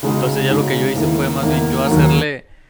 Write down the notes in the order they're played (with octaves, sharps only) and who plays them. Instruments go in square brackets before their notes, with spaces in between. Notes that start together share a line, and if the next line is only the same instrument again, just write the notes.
[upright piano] C#3 G#3 D#4 F#4
C#3 G#3 D#4 F#4
E2 D#3 A#3 E4
E2 D#3 A#3 E4
D#2 D#3 F#3 A#3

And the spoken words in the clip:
Entonces ya lo que yo hice fue más bien yo hacerle